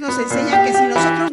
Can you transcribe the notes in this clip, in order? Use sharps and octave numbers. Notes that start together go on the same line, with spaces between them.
B3
A#2
G4
G4
E3